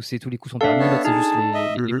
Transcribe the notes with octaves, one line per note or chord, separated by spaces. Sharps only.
D4 A4 E5 F5
B3 C#5 A5
D#4 G#4 A5
D#5 E5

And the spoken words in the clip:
c'est tous les coups sont permis, l'autre c'est juste les, les, les Mhm.